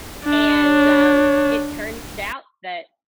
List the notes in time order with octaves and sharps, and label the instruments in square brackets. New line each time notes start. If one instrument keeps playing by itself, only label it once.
[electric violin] D4
[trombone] C#5